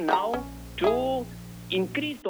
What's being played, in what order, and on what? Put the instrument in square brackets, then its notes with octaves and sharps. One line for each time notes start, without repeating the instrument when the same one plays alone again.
[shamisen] D3 G3 A#5
[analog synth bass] A#1 [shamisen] C#4
[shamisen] E4 G#4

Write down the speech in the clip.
now to increase the